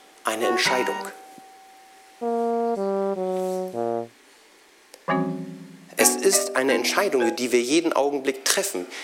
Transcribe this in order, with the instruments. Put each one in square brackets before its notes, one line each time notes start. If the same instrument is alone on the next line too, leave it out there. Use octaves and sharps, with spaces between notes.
[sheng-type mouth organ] F#4
[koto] G3 F#5 [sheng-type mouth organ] A#5
[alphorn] A#3
G3
F#3
A#2
[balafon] E3 F3 G3 C4 C#4 F#4
B3 D4 F#4 C5 F#5 G#5
G4 D5 D#5 F5
B3 E4
B4 C5 G#5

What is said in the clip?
eine Entscheidung. Es ist eine Entscheidung, die wir jeden Augenblick treffen.